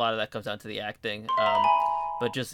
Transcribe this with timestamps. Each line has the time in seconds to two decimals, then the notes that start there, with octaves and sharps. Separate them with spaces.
1.29 C6
1.37 E5
1.46 A#5
1.55 B5
1.64 G#5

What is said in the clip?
lot of that comes down to the acting. Um, but just